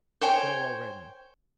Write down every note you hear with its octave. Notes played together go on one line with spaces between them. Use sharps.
C5 C#5 G5 G#5